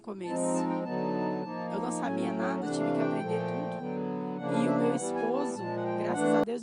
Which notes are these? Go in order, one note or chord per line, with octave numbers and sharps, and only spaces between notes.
F3 G#3 C4 D#4 A5
A5
G5
D3 F#3 B3 D#4 A5
F3 A#3 D#4
A2 F#3 A3 C#4 G#5
G5
G5
C3 E3 A3 D4 F#5
F5
G5
A#2 F3 A3
D3 F#3 B3
C#3 F3 A#3 D4 F#5
F5
E5
F#5
E3 G3 B3 F#5
G#5
A5
A#2 F3 G#3 A5
F#5
G5
E3 A3 D4 F#5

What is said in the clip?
começo. Eu não sabia nada, tive que aprender tudo. E o meu esposo, graças a Deus,